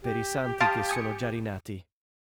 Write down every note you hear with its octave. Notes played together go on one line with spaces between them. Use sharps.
G4
F5 A5 C6 D#6 A6 D7
G#5 D#6 C#7